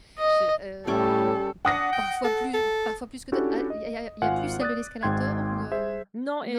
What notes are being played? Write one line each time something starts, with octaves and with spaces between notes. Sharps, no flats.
D#5
A2 G3 C#4 G4 A4 D6
D4 F#5 D#6 A#6
G5
A4
A4
C#4 D4 E4 F#4 G4 A4
D#5
G#1 F4 F5 F#5 G#5
D5 D#6 F#6 A6
G#1 G#2 G5 C6 G#6
G#4 C5 E5